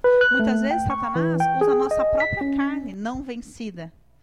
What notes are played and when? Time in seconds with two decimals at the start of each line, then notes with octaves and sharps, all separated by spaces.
0.04 B4
0.21 F#6
0.39 A3
0.71 G5
0.90 C#6
1.16 E3
1.40 G5
1.61 G#4
1.91 D#5
2.20 B6
2.41 C#4